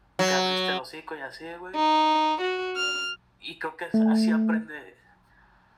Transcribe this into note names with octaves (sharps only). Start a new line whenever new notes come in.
F#3
D#4
F#4
F6
A3